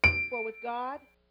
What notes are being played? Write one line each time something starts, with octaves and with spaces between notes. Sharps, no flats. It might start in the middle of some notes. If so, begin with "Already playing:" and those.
D7